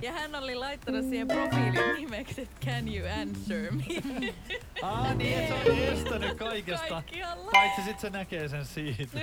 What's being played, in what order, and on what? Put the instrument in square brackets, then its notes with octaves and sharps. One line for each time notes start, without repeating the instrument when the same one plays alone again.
[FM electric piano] C4
[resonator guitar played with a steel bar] D#4 D5 E5
[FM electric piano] B2 [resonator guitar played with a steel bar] A#3 C#4 F#4
[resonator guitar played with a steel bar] F4 A#4 D5 [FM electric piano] G#6 A6
[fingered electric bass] C3
D2
E2
D4
G2
G#3
C3
[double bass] A1 B2
[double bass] D#2 [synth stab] C#3 A#4
[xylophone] G5 B5 C7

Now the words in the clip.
ja hän oli laittanut siihen profiilin nimeksi, että can you answer me? Aa niin, että se on estänyt kaikesta. Kaikkialla. Paitsi sit se näkee sen siitä.